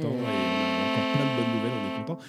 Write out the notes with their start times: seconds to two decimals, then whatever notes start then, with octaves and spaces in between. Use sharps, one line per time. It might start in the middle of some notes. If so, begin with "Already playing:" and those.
0.18 A3 C4